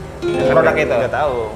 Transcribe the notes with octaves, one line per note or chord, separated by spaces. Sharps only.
F4
G#3
C4
C#3
B3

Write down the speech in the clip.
Ya kan produk nggak- itu. nggak tahu.